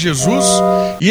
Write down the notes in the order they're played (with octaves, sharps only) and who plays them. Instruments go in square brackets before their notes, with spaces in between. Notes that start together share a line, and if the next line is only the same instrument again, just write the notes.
[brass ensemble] F#3 G4 B4 D#5 F5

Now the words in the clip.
Jesus e